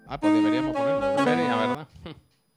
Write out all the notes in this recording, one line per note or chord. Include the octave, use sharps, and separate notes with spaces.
D#4
C#4
C#4
C#4
B3